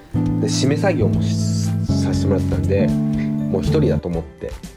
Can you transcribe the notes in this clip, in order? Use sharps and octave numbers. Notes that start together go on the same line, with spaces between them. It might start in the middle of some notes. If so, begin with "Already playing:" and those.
A2 E3 B3 D4
G#2 E3 A3
F#2 C#3 G#3 C#4
D3 A3 D4
E2 D3 A3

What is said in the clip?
で締め作業もさせてもらってたんでもう一人だと思って